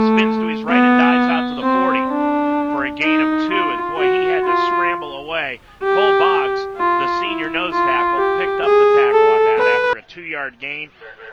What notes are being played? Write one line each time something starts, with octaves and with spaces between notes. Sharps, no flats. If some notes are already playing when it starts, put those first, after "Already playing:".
Already playing: A3
B3
C4
D4
D#4
F4
F#4
F4
G4
F4
E4
F4
G4
G#4
A4
B4